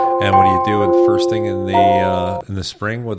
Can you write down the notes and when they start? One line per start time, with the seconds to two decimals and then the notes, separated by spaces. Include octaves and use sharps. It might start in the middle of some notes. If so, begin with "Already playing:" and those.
Already playing: F4 C5 G5 C6
0.33 G5 C6
0.80 F4 C5
1.73 D#4 G4 C5 F5 A#5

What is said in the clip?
And what do you do the first thing in the uh, in the spring with